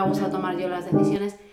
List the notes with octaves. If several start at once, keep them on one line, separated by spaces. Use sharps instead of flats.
D#3 G#3 D4 G4
D#3 G#3 D4 G4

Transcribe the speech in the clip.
ha gustado tomar yo las decisiones,